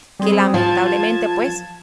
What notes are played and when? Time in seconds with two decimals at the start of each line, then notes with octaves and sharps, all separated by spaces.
0.19 G3 C4 G#4
0.54 F3 F4 A5 G#6